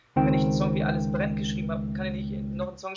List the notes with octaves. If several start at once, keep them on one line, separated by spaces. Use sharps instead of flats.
C#2 D#3 C4 G5